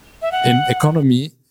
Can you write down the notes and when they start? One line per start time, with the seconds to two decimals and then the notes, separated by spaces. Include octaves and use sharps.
0.22 E5
0.32 F#5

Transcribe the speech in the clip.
In economy,